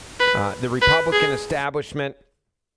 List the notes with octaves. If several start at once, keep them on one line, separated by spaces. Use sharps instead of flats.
B4
B4
G#4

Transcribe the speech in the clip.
Uh, the Republican establishment,